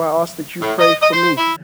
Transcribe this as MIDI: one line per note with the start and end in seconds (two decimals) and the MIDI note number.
0.60 0.72 45
0.79 0.92 75
1.01 1.08 75
1.12 1.30 72
1.38 1.52 64